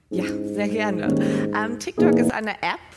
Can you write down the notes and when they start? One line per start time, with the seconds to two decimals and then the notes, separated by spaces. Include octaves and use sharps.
0.12 G#2 G#3 C#4 E4 G#4
1.05 D#3 G3 A#3 C#4 G4
1.98 E2 A#2 A#3 D#4 G#4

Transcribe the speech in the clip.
Ja, sehr gerne. Ähm, TikTok ist eine App